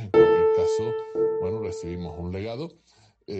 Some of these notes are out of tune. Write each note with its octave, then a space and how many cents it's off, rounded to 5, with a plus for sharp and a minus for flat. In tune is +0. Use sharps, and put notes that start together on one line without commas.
A4 +0
A4 +10